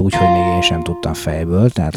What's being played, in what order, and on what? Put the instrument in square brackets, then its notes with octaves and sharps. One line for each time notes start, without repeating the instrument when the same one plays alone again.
[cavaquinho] F4 A#5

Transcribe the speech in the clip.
úgyhogy még én sem tudtam fejből, tehát